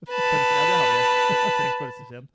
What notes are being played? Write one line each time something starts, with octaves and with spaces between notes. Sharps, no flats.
B4 A5